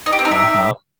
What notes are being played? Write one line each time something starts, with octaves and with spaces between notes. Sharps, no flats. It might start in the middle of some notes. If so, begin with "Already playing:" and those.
D#4
G4
C4
D#4
E5